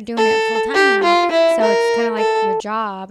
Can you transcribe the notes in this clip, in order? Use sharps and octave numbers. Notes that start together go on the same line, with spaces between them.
A4
G4
F4
E4
A#4
A4